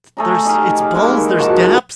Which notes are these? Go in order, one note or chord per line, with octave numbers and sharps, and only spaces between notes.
A3 G#4 A#5
D#4 G4 G#4 F5
D6
G#3 A#3 D#4 E4
D#3
D#3 F3 F#4 A5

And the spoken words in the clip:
There's. It's bones. There's gaps.